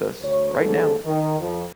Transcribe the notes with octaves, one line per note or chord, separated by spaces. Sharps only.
D2 C#5
D#2 G#2 A4
D#3
F2 F3